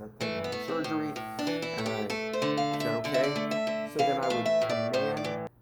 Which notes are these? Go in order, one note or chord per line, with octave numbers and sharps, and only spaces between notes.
E3 A3
B3
A3
C4
A2
A2
D4
E3
E4
A3
G4
A3 A4
C5
D3
F5
A3
E5
D3 D5
E5
D5
A3
E5
D3
E3 F5
F5
A3
E5
A2
D5
A2 C5
D5
E3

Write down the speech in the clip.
I'll say they had a surgery. And I said, okay. So then I would command